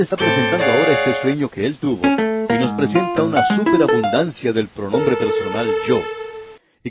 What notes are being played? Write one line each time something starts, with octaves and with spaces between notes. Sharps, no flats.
A2 C4 A4 D6 G6 A6
G#4 C#5 D5 F5 F#5
C#4
A3
A#3
G#2
F4
A2
F#5
G#3
E4
A4
F5
A4 A#4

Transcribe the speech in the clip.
está presentando ahora este sueño que él tuvo, y nos presenta una superabundancia del pronombre personal yo. Y